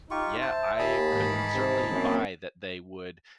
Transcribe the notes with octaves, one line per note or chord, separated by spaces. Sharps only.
D#4 F4 G4 C#6
C5 E5 A5
D#2 G#4 A5 B5
G#2 D#3 E3 D#4
C3
F#2 E3 A#3 C4